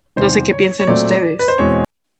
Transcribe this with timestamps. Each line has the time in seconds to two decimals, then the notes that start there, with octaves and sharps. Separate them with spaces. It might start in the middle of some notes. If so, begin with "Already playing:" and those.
0.16 E2 C3 D#3 G3 C5
0.52 C#5
0.80 C#5
0.87 A#2 F#3 A3 C4 D5
1.39 B4
1.48 C5
1.58 E2 B2 G#3 C4 C#5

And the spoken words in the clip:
No sé qué piensen ustedes.